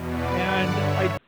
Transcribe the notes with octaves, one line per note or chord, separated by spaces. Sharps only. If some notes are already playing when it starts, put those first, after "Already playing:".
Already playing: E2 B2
B4 D5
G2 D3 D5 F#5
C#5 E5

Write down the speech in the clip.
And I